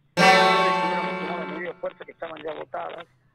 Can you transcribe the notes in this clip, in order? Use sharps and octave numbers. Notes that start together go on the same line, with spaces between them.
F3 F#3 A3